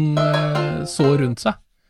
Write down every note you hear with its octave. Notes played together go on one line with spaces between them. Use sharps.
D4 D#5 E5
C#5 D5 E5 G#5
C4 F4 F5 A5
C4 A#4